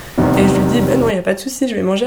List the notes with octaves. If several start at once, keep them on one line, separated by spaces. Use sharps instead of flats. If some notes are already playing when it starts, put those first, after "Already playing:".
F1 E2 C3 D#3 G3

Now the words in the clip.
Et je lui dis, ben non, il n'y a pas de souci, je vais manger